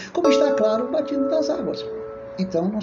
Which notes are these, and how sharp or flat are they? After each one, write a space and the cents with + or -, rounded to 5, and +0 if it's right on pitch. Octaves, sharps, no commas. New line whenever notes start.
A4 +0 C#5 +0 E6 +0